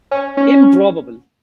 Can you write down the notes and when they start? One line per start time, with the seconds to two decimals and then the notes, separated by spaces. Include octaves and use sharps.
0.11 C#4
0.37 C#4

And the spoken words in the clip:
improbable